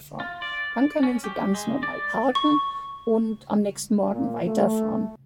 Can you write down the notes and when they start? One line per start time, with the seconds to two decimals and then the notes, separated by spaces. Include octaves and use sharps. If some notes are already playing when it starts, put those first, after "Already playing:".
0.20 F4
0.42 D5
1.03 C#4
1.24 G4
1.54 G#3
1.83 D5
2.35 C#6
4.12 A#2
4.45 A3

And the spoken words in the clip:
fahren dann können Sie ganz normal parken und am nächsten Morgen weiterfahren,